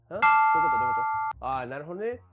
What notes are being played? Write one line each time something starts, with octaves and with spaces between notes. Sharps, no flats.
A5 D6 F6 C7